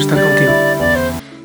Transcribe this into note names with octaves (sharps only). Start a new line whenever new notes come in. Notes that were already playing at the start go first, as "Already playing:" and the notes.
Already playing: D3 G3
G3 D5
E4
E2 D5
C5